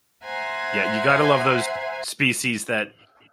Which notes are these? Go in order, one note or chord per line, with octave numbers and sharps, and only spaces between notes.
C5 E5 F#5 G#5 A#5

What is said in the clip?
Yeah, you got to love those species that